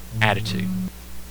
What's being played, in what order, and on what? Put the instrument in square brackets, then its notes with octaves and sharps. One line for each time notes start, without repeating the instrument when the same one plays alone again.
[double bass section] A2
[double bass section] G#2 [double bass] F#3